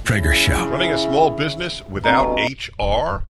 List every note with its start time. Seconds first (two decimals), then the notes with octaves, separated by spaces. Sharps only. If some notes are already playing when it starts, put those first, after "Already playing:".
0.11 C#3 E4
2.04 D2 G2 B2 C4 D#5 A#5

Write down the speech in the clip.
Prager Show. Running a small business without HR?